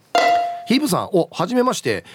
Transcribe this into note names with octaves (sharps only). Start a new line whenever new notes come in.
E5 F5